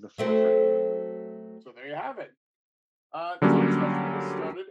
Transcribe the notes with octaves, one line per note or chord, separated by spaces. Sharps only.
F#3 A3 C4
D3 F#3 G3 A#3 C#4